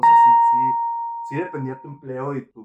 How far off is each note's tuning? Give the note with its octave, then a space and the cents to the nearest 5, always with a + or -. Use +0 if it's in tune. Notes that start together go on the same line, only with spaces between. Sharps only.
A#5 +0